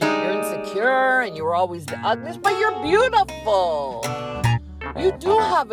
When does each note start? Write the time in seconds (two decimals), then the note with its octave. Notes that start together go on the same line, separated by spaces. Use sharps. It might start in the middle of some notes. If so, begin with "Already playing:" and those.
0.01 G3 G#3 D#4
1.88 A#2
2.44 F#4 G#4 A4
3.28 D#4
4.03 B2 D3 D4
4.44 A#2 G#5 A#5
4.81 C#3 C4 A4
4.96 C#2 G2 B4
5.26 F#2 E4 A4
5.38 F2 B3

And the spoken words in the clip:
you're insecure and you're always the ugliest, but you're beautiful. You do have